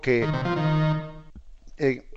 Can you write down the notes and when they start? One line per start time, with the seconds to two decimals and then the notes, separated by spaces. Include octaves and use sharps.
0.22 D#3
0.33 C3
0.45 F3
0.56 D#3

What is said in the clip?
que, eh,